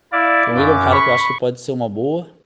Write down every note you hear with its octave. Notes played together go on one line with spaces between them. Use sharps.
E4 D5 F5
F#2 D6
B5 C#6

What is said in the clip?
Então ele é um cara que eu acho que pode ser uma boa,